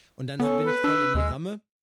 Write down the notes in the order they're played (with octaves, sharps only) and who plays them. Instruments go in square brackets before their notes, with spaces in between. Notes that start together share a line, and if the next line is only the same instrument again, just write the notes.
[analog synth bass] B3 [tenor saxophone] C#4 [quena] A4
[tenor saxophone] B4
[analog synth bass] D4 [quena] E6
[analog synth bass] D#2 [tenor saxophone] G#3